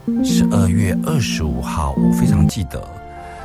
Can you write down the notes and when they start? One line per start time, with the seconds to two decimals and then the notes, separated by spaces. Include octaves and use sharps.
0.08 A#3
0.19 C4
0.29 F3 A#3
1.97 F3 A#3
2.28 D#3 G#3